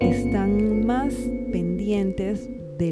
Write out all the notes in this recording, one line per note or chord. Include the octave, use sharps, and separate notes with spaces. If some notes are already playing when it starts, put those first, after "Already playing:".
G1 A#3 B3 C#4 F4 C#7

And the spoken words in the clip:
están más pendientes de